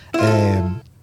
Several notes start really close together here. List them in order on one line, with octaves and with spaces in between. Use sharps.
E4 F4 A#4 A4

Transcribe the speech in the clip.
é,